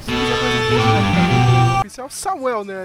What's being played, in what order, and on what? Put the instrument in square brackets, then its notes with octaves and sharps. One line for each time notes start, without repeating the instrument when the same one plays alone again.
[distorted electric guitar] B2 [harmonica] A4
[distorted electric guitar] B2
[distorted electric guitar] A2 [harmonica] G4
[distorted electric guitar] G2
F2
B2
B2